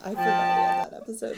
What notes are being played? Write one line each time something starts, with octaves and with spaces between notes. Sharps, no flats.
F3 G5 A5